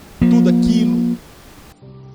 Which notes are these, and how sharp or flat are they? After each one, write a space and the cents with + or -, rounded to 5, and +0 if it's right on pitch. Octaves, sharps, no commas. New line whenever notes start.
F3 +30 A#3 +35